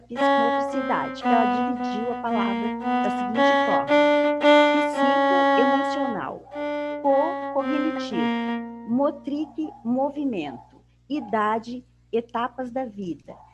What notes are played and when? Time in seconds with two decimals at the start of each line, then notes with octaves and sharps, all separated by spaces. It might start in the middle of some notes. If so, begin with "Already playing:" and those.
0.17 C#4
0.70 C4
1.23 B3
1.77 B3
2.29 A#3
2.83 B3
3.35 C#4
3.89 D4
4.42 D4
4.95 C#4
6.54 D4
7.07 C#4
7.61 C4
8.13 A#3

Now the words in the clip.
psicomotricidade, que ela dividiu a palavra da seguinte forma: psicoemocional, co-cognitivo, motrique, movimento, idade, etapas da vida.